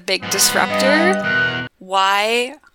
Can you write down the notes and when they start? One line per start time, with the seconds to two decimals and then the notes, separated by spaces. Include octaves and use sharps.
0.23 G#2 F3 G3 B3
0.70 G2 D#5
1.24 E2 B2 A#4 F#6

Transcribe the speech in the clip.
big disruptor why